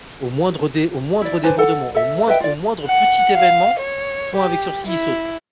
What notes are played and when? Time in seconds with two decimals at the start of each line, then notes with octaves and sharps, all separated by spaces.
1.22 E4 D5
1.44 D4 B4 C5 G#5
1.58 A4 F#5
1.95 A4 E5
2.28 B4 D#5 E5 G5
2.40 F4 D5
2.87 F#5
3.36 F5
3.79 C#5
4.36 G4
4.86 E4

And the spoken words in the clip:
au moindre dé, au moindre débordement, au moindre au moindre petit événement, point avec sursis, ils sautent.